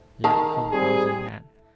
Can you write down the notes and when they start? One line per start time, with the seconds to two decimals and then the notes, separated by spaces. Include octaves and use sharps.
0.24 D#3 A#4 A5
0.71 G3 C4 G#4